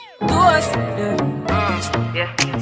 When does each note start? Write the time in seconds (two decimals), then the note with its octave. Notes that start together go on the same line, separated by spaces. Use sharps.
0.21 E2 C3 E3 G#3 G#5
0.32 G5
0.43 F5
0.49 D#5
0.53 E5
0.65 D5
0.87 D5
1.09 G2 D3 F#3 A3 D#5
1.45 E5
1.54 F5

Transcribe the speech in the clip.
To us, yeah. Mm, yeah.